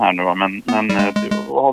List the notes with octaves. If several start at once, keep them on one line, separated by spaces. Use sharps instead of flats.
B3
G3
G#3
G#3
G#3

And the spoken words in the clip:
här nu men, men eh, det har